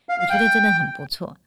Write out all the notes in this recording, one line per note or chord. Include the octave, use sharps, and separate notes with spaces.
F5
F5
G5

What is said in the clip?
我觉得真的很不错。